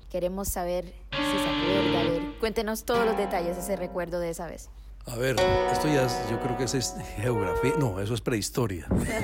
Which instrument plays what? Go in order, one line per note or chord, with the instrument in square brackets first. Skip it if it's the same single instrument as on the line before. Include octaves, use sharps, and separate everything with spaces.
[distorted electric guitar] D3 C#4 [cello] D4 [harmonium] C#5
[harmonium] A2 A#4
[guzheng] F#3 G3 A#3 C4 C#4
[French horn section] C3 D#3 B3 [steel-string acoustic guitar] F#3 E4
[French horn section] F#2 A#4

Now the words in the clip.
Queremos saber si se acuerda, a ver, cuéntenos todos los detalles, ese recuerdo de esa vez. A ver, esto ya es, yo creo que eso es geografía, no, eso es prehistoria.